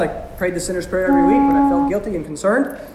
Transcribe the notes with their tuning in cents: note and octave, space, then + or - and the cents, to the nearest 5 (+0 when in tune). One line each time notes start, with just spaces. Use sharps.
C#4 +5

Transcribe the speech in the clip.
I prayed the sinner's prayer every week when I felt guilty and concerned,